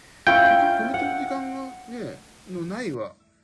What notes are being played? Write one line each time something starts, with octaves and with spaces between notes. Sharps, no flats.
C#4 E4 F4 G5
F#5